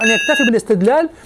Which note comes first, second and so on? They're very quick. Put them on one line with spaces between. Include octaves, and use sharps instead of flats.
E7 G#6 F7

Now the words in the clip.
أن يكتفي بالاستدلال